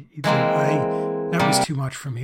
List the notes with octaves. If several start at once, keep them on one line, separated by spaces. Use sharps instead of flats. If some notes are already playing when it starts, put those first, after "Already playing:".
E3 G#3 A#3 C4
C3 G3 A#3